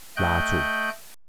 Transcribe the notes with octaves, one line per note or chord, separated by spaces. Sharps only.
A3 D#5 G5 F#6 G6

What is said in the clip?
拉住，